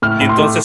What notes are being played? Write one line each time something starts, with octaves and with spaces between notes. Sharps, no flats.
A2 F6
A2
C6
A3 D6